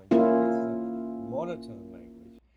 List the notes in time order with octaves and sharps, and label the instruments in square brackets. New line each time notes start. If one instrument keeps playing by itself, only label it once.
[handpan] A#3 C#4 E4 F4